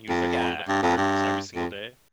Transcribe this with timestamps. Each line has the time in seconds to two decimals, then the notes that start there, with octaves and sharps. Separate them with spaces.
0.09 F2
0.68 G2
0.82 F2
0.97 G2
1.56 F2